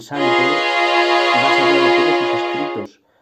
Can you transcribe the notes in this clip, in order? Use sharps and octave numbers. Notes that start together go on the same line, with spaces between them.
F4 G#4 B4 C#5 D#5 F5